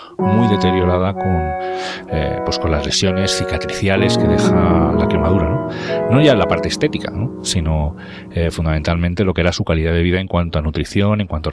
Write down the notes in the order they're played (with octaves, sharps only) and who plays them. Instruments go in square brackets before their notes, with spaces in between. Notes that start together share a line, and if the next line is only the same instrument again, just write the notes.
[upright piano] F#2 F#3 [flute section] F#4 C#5 F#5 B5
[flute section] F#4 C#5 F#5
E4 B4 D#5 F#5
F#4 A#4 C#5
[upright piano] A#2 A#3 [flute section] C#4 G#4 D#5
[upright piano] F#3
G#2 G#3
F#2 F#3
E2 E3
F#3
[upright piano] G#2 G#3 [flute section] D#4 A#4 E5 B5
[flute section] G#4 B4 E5